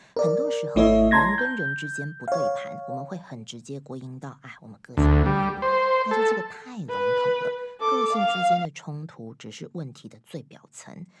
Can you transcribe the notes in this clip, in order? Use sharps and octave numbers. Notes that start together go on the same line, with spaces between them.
A#4 D5
G#1 A3 E4 C#5 D#5 E5
A5 A#5 C6 G#6 A#6
G6
C#5 F5
D2
G3
C5
A4
B4
A4 D6
F5